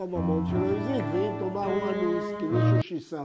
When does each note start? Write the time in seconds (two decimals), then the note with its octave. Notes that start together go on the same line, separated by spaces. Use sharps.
0.14 F2
0.48 A2 D4
1.61 G#3
2.49 A#2 D#4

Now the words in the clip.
הממון שלו הזיק, ואם תאמר הוא אנוס כי מישהו שיסה